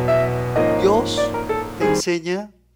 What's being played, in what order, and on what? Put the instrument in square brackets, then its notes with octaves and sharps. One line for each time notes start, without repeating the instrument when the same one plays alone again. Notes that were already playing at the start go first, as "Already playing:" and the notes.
Already playing: [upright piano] E2 B2 F#3 B3
E5
G#2 F3 A#3 C#4 D#5
D5
A#4
A4
D#3 G3 C4 G#4